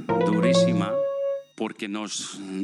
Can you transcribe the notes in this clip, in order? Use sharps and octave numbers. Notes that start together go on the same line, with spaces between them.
A2 F3 A#4
B4
B4
C#5
C#5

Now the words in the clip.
durísima porque nos